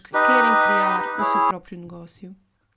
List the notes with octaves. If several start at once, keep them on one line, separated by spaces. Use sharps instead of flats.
D#4 G4 B4 D#5
E4 G#4 C#5